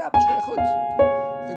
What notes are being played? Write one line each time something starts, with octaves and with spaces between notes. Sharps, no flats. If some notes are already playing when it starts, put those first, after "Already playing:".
G#5
F5
C#5